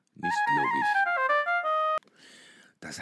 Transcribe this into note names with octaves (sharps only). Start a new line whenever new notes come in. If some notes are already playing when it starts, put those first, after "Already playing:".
G#5
A#5
G#5
A#5
G#5
C6
A#5
G#5
G5
F5
C5
D5
F5
D#5